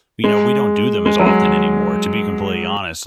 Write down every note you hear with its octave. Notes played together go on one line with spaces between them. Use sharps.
G#3
G#3
F#3
G#3